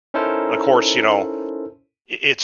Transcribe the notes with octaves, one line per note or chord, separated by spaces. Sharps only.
C#4 D#4 E4 A4 A#4 C5